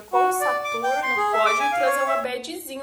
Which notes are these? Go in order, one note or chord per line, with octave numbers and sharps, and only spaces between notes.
F#4
D5
D6
G5
C6
G#4
E5
D6
G#5
F5
C#5
E5